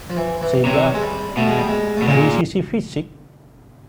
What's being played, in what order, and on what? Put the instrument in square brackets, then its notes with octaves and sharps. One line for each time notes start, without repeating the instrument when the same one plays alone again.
[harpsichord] F3
E3
E3
[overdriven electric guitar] C3 [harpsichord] F#3
[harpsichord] G#3
G3
[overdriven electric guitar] B2 [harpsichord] A3
[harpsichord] G#3
G3
G#3
[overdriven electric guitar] B2 [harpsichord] A3
[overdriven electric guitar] A#2 [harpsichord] G#3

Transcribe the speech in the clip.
Sehingga dari sisi fisik